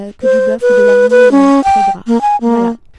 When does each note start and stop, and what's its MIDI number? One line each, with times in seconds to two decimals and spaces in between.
0.23 0.54 72
0.61 1.06 71
1.11 1.31 71
1.32 1.63 61
1.64 1.90 79
2.07 2.20 58
2.21 2.36 80
2.41 2.70 58